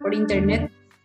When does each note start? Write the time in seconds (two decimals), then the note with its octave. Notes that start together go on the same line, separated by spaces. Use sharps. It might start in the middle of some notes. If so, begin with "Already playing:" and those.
Already playing: D4
0.31 E2 D3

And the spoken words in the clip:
por internet.